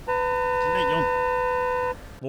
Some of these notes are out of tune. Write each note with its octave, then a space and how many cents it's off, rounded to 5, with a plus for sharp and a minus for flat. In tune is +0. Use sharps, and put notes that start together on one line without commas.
B4 +20 A#5 -45